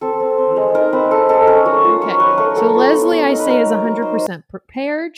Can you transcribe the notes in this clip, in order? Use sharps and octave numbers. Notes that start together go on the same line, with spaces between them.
C4 A4
C4
C4
G#3
D#4 A#4
C4 B4
G#3 A4
G#3 A4
C#4 A#4
F#3 F#4
F4
F#3 C#5
F#3 B4
A3 A#4
F#3 A4
F4
B3
F#3
D#4 A#4
B4
F#3 A#4
F#3
F#3
D#4 C5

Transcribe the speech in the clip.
hmm Okay. So Leslie, I say, is 100% prepared.